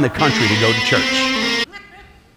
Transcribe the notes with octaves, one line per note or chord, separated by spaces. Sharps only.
G#3
A3
A#3
B3
C4
A3
A#3